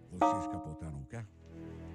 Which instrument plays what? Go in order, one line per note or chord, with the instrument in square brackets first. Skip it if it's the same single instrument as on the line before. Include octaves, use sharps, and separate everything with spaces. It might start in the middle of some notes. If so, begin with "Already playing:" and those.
[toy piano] D#4 C#5 F5 A#5 D6 D#6